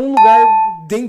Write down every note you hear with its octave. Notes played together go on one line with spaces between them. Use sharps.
A5